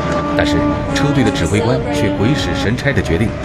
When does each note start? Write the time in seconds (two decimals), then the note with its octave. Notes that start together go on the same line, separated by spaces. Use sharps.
0.20 D4
0.87 C#4
1.20 C#4
1.53 A#3
1.87 D4
2.20 C#4